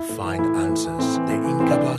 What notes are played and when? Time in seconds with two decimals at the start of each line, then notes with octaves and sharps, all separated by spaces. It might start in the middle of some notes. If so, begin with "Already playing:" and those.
Already playing: E4
0.09 A2
0.24 E3
0.39 A2 E4
0.54 E3
0.69 A2
0.84 E3
0.99 A2 C4
1.14 E3
1.29 A2
1.44 E3
1.60 A2 C4
1.71 E3 D4